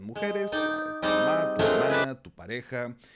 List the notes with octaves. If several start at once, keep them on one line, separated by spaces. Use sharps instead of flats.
G#3
D#4 D5 G5
G3 G#3 C4 D#4 D5 D#5
F#3 G#3 A3 C4 F4 A#4
G#4 B4 D5 E5